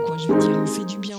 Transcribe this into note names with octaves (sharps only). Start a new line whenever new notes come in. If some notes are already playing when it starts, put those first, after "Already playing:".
Already playing: A#4
G#3 C4 D#4